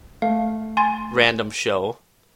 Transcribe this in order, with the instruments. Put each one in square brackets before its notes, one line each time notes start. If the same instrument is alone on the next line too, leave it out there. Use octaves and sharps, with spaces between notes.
[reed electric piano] A3 [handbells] F5
[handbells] G#5 C6 A6